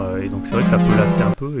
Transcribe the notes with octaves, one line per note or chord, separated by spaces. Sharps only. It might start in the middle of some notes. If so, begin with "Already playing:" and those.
Already playing: A#3 C#4
G3
F3 G#3
F3
E3 G3
F3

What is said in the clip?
Euh, et donc, c'est vrai que ça peut lasser un peu.